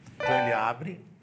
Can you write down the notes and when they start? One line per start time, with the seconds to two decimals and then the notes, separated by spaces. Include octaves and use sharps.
0.20 D5
0.23 B4
0.26 A5
0.28 F#5
0.31 G5